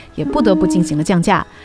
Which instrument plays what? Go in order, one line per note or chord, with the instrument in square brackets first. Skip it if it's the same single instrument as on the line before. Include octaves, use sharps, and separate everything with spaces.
[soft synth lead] C#4
G#4
D#4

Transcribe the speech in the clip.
也不得不进行了降价。